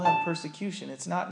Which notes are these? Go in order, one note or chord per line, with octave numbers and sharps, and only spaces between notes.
A5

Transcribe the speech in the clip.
have persecution. It's not